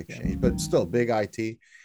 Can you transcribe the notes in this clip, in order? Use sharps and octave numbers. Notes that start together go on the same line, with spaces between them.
C#3
D#3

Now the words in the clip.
Exchange, but still big IT.